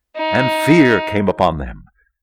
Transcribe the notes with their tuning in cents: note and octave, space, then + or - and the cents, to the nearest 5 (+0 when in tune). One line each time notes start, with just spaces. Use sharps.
D#4 +15